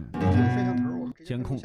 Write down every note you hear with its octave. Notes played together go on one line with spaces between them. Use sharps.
E2
F#2
C#3
B2